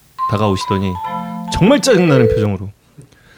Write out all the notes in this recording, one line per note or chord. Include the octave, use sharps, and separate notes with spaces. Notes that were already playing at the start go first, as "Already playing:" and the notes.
C6
B5
A5
C3 F3 A3 B5
A5
B4
B4
A4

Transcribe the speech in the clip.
다가오시더니 정말 짜증나는 표정으로